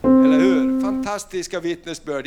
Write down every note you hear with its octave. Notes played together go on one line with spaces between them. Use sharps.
C4